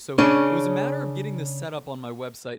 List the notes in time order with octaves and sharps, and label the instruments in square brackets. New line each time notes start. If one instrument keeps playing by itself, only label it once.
[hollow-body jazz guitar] C#3 C#4 D4